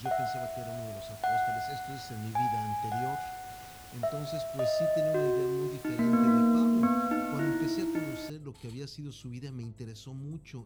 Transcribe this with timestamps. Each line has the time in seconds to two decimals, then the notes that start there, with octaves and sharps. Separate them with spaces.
0.06 F#5
0.11 E5
1.24 F#5
2.35 G#5
2.92 F#5
4.03 E5
4.59 D#5
5.14 F#4
5.85 D#4
5.99 A#3
6.13 B3
6.27 A#3
6.83 B3
7.11 D#4
7.39 E4
7.95 D#4